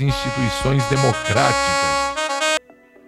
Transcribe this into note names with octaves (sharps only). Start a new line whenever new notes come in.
C#4
C#4
C#4
D#4
D#4
C#4
D#4
C#4
D#4